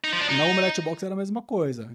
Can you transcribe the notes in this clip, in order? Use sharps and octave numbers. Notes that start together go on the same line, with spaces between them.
D#4
F3
D4
D#4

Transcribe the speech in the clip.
Na Omelette Box era a mesma coisa.